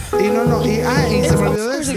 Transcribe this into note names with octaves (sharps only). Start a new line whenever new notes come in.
B3 G#4
B3
D#2
B3
B3
D#2
B3
D#2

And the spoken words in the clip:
y no, no, y, ah, y se me olvidó decir.